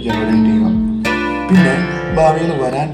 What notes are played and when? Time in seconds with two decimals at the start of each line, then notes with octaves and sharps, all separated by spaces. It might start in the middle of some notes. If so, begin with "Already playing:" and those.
0.09 A3 D#4
1.05 D4 F4 B4
1.55 D3 E3 F3